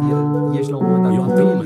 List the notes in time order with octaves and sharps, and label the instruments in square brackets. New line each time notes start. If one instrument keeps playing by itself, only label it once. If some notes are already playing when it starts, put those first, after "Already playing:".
Already playing: [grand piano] D3
[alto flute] A4
B4
A4
G#4
A4
[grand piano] F#3 [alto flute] A4
[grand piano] F#3 [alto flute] B4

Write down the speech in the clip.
ești la un moment dat e copil, lume.